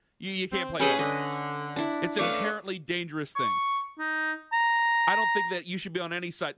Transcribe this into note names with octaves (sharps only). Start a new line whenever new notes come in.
C4
G3 C#4 G#4 A4 B4
D3 D#5
D4 E4
A3 C#4 D4 B4 F5 C#6
C#6
D#4
A#5